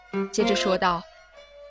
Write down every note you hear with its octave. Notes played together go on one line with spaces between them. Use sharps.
G3
A#3 F4 C5 F5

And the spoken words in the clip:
接着说道。